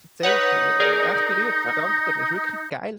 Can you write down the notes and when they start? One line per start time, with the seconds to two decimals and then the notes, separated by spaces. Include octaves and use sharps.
0.23 D#4 B4 C#5 F#5
0.80 G#4 A#4 D5